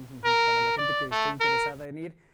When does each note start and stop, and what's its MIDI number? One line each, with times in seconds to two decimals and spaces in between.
0.25 0.73 70
0.77 1.03 74
1.11 1.30 57
1.40 1.67 70